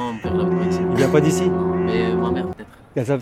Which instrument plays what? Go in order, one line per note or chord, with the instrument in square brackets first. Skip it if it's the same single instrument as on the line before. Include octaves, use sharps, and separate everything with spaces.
[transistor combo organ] F2 F#3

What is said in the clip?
Non, mon père, il habite pas ici. moi. Il vient pas d'ici Non, mais euh, ma mère, peut-être.